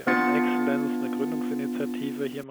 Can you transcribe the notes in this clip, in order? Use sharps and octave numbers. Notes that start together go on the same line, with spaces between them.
B3 D4 F4 A6 C#7